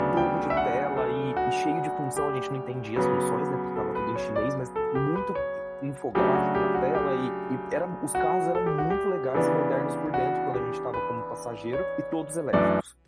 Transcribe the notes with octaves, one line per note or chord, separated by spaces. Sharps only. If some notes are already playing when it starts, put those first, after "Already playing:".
Already playing: D2 C#3 F#3 B3 D4
G5
E5
F#5
A4
F#4
G4
C#3 F#3 B3
A4
B4
C#5
D5
A4
G4
B4
C#5
C#3 F#3 A3 D4 G4
F#4
G4
F#4
G4
F#4
A4
G4
F#4
G4
C#3 E3 B3 D4
F#4
G4
B4
C#5
F#2 E3 A3 D4 D5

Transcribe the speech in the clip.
todo de tela e, e, cheio de função. A gente não entendia as funções, né? Porque tava tudo em chinês, mas muito infográfico na tela e, e era, os carros eram muito legais e modernos por dentro quando a gente tava como passageiro e todos elétricos.